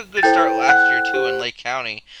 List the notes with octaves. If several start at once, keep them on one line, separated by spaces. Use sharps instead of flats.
A6
E4 A4 C5 G5 G6
F#5 F#6
G4 C5